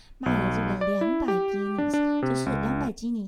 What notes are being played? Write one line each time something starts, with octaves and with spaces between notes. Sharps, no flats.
B1
D5
E4
G4
D4
D4
C3
C#2